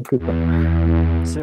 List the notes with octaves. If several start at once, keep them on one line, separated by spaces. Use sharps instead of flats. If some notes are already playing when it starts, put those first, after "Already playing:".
E2